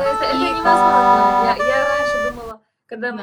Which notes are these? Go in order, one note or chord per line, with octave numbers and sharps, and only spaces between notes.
A4
G3 B3
D5